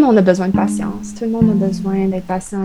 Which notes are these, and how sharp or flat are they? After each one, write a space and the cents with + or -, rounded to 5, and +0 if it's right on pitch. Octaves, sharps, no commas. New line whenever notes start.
G#3 +0 D4 +35
F3 +0 A3 +5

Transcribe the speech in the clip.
monde a besoin de patience. Tout le monde a besoin d'être patient